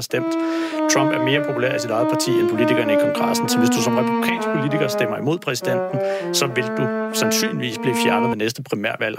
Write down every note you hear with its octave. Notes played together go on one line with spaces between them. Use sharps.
E4
D#4
D4
D#4
F4
D#4
D4
A#3
B3
A#3
A3
G#3
F#3
G3
F3
A3
A3
A#3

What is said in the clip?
stemt. Trump er mere populær i sit eget parti end politikerne i kongressen, så hvis du som republikansk politiker stemmer imod præsidenten, så vil du sandsynligvis blive fjernet ved næste primærvalg.